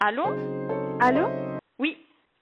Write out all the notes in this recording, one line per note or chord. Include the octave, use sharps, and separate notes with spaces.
C#3 F#3 C4 D#4 G#4 C5
A4 C#5
E5
C5 D#5